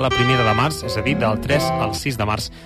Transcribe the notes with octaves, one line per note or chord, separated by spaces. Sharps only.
G4
F#3 C5
G#3 A#3
C3 E3 C4 G4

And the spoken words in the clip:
la primera de març, és a dir, del 3 al 6 de març